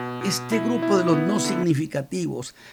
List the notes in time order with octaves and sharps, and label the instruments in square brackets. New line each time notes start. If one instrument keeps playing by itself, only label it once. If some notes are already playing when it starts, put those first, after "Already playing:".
Already playing: [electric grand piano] B2
B2
E4
E4
B3
D3